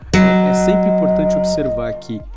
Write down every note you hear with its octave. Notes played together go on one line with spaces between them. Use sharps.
F#3 D#5